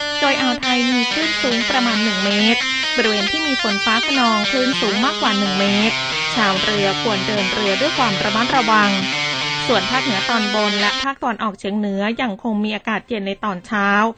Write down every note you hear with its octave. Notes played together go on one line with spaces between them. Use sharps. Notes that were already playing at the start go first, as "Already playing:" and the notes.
Already playing: D4
C4
B3
G3
G#3
G3
G#3
G3
G#3
G#3
B3
C4
D#4
G4
F4
G4
F4
G4
D#4
F4
G3
F3
B3
G#3
C4
D3
B2
D3
C3
D#3
D3
D3
D3
C3
B2
C3
D3
C3
D#3
C3
C3
D3
C3
D3
C3
D3
C3
C4
B3
G#3
B3
C4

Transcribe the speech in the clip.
โดยอ่าวไทยมีคลื่นสูงประมาณ 1 เมตร บริเวณที่มีฝนฟ้าขนองคลื่นสูงมากกว่า 1 เมตร ชาวเรือควรเดินเรือด้วยความระมัดระวังส่วนภาคเหนือตอนบนและภาคตอนออกเฉียงเหนือยังคงมีอากาศเย็นในตอนเช้า